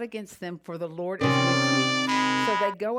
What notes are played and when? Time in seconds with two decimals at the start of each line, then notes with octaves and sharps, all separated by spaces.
1.21 C3 D#3 C#4 D5
2.07 G#3 B5